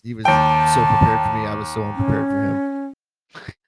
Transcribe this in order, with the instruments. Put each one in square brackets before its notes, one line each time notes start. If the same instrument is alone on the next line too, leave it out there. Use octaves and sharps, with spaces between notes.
[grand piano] D#2 G5 [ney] A5
[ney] C#4